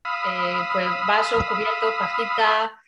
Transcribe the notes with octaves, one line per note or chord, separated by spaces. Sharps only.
F5 B5 D#6 E6